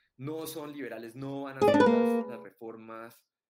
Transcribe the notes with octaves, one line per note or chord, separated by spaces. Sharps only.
G#4
D5
D4
B4
A#3